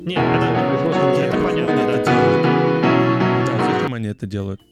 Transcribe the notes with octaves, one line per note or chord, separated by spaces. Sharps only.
E2 B2 G#3 C#4 E4
C#3 F#3 B3 F#4 C#5
C#3 F#3 B3 F#4 C#5
G#3 B3 D#4
G#3 B3 D#4
C#3 E3 B3 F#4 B4
C#3 E3 B3 F#4 B4
B2 F#3 C#4 E4
B2 F#3 C#4 E4
G#2 F#3 B3 F#4